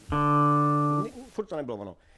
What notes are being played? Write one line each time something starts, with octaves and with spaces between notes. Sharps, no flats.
D3